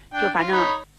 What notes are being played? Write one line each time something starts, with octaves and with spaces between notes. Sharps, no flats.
D4 G5
F4
D#4 C#5 B5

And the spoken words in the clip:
就反正，